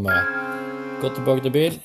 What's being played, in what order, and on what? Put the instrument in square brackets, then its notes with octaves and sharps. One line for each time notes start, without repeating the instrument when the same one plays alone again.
[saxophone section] C#3 C4 [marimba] F6 G#6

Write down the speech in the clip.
meg, gått tilbake til bilen,